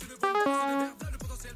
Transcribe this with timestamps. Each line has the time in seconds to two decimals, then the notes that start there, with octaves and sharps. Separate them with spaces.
0.23 G4
0.35 G#4
0.46 C#4